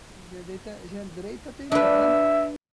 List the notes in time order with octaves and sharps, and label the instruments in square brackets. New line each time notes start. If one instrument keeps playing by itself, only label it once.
[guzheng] D4 B4 [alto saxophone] E5